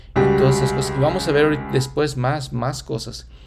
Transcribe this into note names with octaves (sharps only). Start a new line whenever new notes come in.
C#2 G3 F#4